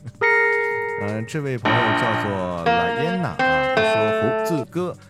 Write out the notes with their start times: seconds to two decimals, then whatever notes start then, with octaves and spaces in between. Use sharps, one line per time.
0.21 G#4 A#4 A#5 A#6 C7 C#7
1.65 A#1
2.66 A#3
3.39 C4
3.77 A3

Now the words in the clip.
嗯、这位朋友叫做莱耶娜啊，他说胡子哥，